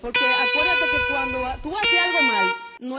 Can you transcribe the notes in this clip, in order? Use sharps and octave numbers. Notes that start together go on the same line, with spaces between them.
B4
A#4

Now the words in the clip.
Porque acuérdate que cuando tú haces algo mal, no